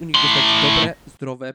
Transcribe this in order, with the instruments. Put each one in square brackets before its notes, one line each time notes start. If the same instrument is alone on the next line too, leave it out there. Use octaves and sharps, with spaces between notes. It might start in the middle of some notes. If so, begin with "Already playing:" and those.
[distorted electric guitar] A2 C6